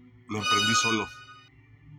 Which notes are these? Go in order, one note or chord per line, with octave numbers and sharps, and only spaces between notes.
D#6 F#6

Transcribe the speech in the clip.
lo emprendí solo,